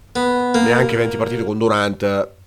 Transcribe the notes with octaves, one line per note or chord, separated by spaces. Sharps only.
B3
A#3